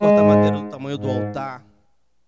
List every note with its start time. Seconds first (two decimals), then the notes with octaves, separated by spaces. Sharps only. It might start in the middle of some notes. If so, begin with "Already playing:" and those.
Already playing: G#3
0.17 G#2
0.93 G#2